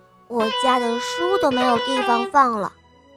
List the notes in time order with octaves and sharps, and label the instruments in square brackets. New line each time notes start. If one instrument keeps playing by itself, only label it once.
[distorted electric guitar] C5
B4
B4
D5
C5
B4
G#4
G4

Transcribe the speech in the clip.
我家的书都没有地方放了。”